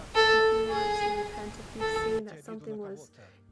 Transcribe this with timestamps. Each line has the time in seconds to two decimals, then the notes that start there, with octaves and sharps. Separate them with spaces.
0.15 A4
0.71 G#4
1.81 A4